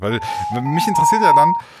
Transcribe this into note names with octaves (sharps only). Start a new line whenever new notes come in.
A5
G#5
F#5
A5
G#5
A#5
A5
A5
A#5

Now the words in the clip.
Weil mich interessiert ja dann,